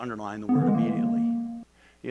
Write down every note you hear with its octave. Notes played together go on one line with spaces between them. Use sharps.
B3
D3
E3
G#3
A#3